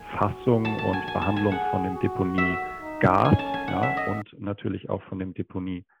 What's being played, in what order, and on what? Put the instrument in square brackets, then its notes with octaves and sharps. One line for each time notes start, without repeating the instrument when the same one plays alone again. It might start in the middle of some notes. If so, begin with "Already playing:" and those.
Already playing: [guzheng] G#5
[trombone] F#4
[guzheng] A5
A5
G#5
G#5
A5
G#5
[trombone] G#4 [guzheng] F#5
[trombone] F#4
[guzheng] E5
[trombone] D#4
[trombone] C#4 [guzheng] G#5
[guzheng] A5
G#5
F#5
E5
D#5